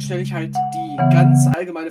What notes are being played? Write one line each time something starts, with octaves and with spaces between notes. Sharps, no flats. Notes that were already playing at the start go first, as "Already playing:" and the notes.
Already playing: C#3 G#3
F#5
C#3 E3 B3 F#5